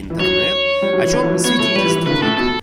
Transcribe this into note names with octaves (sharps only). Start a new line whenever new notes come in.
E3
F#3 C#5
G3
F#3
E3
D3
E3
F#3
E3
B3 C#5
A3 C#5
G3 B4
E3
E3
C#3 B4
A2 A4
B2 A4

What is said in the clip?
интернет, о чем свидетельствуют